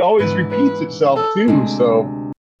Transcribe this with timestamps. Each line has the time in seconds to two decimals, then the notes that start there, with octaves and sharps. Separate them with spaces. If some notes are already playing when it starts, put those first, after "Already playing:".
0.19 G#2 E3 B3 D4 B4
0.51 B4
1.16 A4
1.48 D2 C3 G#3 D4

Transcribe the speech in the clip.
always repeats itself too. So